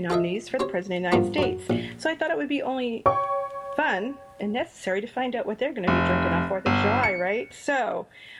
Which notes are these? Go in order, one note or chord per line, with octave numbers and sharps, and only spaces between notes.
F4 A4 D#5 E5
C4 G4 C5 C#5
G2 F3 A#3 B3 D4 F4
F#2 F#3
A#1
C#5 G5 C#6
F1
G1
C#7